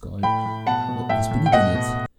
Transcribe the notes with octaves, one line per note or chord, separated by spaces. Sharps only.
A2 G5 B5
A2
B2 F#5 A5
B2
A2 E5 G5
A2
G5
B2 D#5 F#5
B2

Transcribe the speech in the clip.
gar nicht, wa- was bin ich denn jetzt?